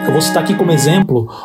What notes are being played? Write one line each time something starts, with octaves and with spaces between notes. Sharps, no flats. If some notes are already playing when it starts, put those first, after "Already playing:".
Already playing: F#3 D#4 G#4
D#3 G#3 C#4 G#4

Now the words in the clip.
Eu vou citar aqui como exemplo